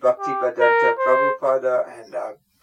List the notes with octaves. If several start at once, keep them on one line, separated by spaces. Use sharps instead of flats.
G4
A#4
C5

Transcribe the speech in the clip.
Bhaktivedanta Prabhupada, and, uh,